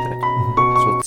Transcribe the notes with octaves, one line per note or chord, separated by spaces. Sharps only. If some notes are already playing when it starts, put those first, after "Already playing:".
Already playing: B2 A#5
B5
B2 C#6
C#6